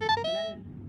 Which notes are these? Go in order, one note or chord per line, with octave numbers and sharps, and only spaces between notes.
A4
A5
A#4
E5